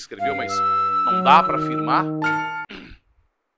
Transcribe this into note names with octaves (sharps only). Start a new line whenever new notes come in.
G2 F5
E6
F#3
D#3
A5 F6 C#7